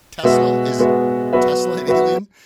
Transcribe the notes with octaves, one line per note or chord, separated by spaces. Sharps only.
B2 G#3 B3 F#4 E5
B2 G#3 B3 F#4 E5
F#3 B3 F#4 B4 E5
F#3 B3 F#4 B4 E5